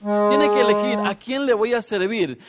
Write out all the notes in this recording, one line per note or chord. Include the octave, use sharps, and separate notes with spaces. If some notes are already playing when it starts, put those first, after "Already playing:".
G#3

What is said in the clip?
Tiene que elegir a quién le voy a servir.